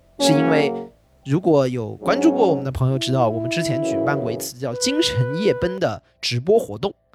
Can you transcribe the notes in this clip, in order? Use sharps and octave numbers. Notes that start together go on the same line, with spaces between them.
C#3 F#3 A#3 C#4
G#2 F#3 C#4
E4
F#2 C#3 E3
B4